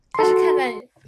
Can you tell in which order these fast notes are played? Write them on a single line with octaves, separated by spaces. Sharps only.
C6 A4 F#4